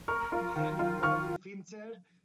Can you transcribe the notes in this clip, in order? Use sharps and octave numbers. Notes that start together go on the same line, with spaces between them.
A#4 C#6 F6
F4
D#3
F4
D#3 C#6 F6